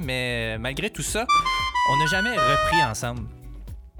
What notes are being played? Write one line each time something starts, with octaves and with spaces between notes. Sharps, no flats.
D6
C6
B5
F#6
D#5
A5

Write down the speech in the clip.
mais malgré tout ça, on n'a jamais repris ensemble.